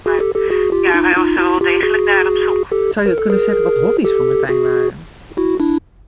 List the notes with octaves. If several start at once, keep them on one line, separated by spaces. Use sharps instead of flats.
F#4 G#4
G4 A4
G4 A4
F#4 G#4
F4 G4
F#4
D#4 F4
D#4 F4
E4 F#4
F4 G4
F#4 G#4
G4 A4
A#4
A4
G#4 A#4
G4 A4
F#4 G#4
E4 F#4
D4 E4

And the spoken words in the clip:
Maar ja, hij was er wel degelijk naar op zoek. Zou je kunnen zeggen wat hobby's van Martijn waren?